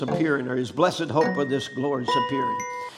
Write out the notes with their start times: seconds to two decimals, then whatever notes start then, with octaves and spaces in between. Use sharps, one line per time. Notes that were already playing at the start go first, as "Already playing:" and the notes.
0.08 D2 F3
1.21 F#3 B3 D#4 A#6
2.08 B4 B5 A#6
2.60 C7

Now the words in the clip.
appearing, or his blessed hope of this glorious appearing.